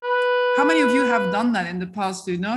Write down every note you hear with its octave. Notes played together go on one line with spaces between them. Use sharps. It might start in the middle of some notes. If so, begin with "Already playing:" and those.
B4